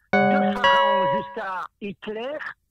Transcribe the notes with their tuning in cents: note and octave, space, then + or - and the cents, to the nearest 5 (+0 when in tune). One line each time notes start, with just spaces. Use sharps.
G3 +40 C#5 +0 F#5 +0
C#5 -5 B5 -30